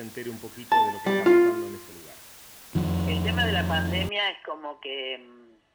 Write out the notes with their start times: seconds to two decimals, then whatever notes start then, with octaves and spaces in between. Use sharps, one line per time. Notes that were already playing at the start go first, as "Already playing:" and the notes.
0.72 A5
1.06 G3
1.26 F4
2.75 F2 D#3